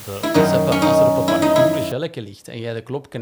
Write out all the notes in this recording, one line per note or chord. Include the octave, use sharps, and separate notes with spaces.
E4
F#2 D#3 F#3 D#4
C#4
D#4
E4
D#4
E4